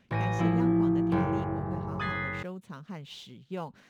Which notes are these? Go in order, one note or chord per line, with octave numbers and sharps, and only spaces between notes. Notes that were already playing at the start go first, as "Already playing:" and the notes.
A1 A#6 D#7
F3 E4
F#1
D#6 F#6 G#6 A6 B6 C7